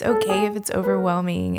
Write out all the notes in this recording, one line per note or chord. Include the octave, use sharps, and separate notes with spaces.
A4
G#4
A#4
B4
A#4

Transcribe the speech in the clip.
okay if it's overwhelming.